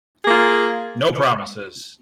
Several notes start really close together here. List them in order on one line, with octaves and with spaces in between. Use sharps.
G#4 A#3 F4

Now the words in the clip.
No promises.